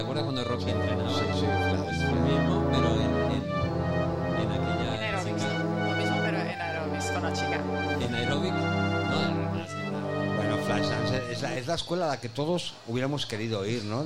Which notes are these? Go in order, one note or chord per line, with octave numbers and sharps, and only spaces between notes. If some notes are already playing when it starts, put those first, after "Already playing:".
Already playing: A2 E3
F#2 D3 D5
D#5
E5
G5
E2 C#3 E3 G5
D#5
D5
D#5
F2 C3 E3 D5
D#5
D#5
F5
G#2 E3 E5
F#5
F#5
F#2 D3 G5
G5
G5
G5
G2 E3 F#5
F5
G2 D3 E5
D#5
A2 E3